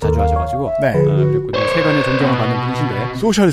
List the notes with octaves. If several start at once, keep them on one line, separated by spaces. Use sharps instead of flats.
D#2 A4 A#4
F5
C#5
E5
D3 F3 G#4 B4
F#4
C5 C#5
B2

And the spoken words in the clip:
자주 하셔가지고. 네. 아, 그랬고 뭐 세간의 존경을 받는 분이신데. 소셜